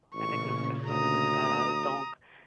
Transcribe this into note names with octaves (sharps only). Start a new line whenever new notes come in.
A1 A#2 C#3 C#6
D2 A#5 D#6